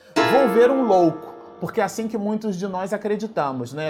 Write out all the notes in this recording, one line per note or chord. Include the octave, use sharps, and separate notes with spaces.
A#3 E4 F4 G#4 A4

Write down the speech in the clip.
Vou ver um louco. porque é assim que muitos de nós acreditamos, né?